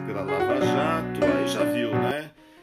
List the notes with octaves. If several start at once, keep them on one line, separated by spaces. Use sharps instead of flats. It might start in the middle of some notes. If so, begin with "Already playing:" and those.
Already playing: C#3 F#3
G#4
F#4
D4
B2 F#3 D4
D4
C#4
D4
B2 F#3